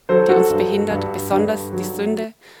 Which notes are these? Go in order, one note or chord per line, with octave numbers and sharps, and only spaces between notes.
F#3 A4 C5
F#4 A4
G2
G2
G2
F#3